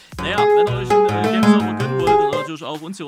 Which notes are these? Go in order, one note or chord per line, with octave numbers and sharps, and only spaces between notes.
F#2
G#4
B2
G#4
G#2
A3
G#3
G#2
C3
G#4
C5